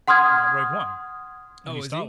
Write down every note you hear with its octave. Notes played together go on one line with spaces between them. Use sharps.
F#5 C6 D#6 F6 G#6